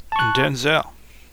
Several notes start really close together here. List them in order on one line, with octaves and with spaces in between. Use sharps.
A5 C#6 F#6